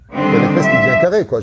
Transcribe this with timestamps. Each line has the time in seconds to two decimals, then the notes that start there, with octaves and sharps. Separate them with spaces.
0.14 D3 D#3 G3 C4 D4
0.62 F3 E5